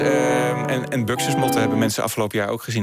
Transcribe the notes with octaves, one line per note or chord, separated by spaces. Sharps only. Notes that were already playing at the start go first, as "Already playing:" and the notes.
Already playing: D3 F#3 B3
C#3 E3 B3 G5